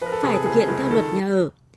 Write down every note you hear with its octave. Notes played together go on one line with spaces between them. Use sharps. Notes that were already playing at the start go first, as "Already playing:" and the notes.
F3 A#4 B4
A4
C3 G#4
G#4
C#2 G#4
C#2
D#3 A4